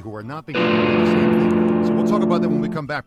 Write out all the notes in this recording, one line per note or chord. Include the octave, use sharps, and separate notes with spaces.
F3 A3 D4 F4 F#4 B4